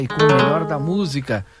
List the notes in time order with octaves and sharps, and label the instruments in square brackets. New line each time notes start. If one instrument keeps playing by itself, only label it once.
[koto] G#3
A3
F#3
G#3